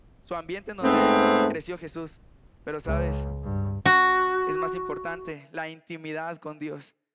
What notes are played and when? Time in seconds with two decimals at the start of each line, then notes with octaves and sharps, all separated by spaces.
0.82 G#2 A3 B3 C4
2.86 C#2
3.43 G2
3.85 F#4